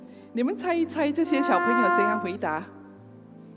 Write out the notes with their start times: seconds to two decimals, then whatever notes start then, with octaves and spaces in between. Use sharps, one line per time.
1.24 F4